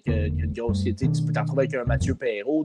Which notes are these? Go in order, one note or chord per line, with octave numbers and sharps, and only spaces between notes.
F1 E2 D3 A#3
F#2 G3 A3
B2 D#3 A3 D4
C#2 C3
E1 F#2 B2 E3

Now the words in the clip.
qui a une grosse. Tu peux te retrouver avec un Mathieu Perrault.